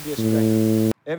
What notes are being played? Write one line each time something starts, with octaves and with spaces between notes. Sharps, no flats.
A2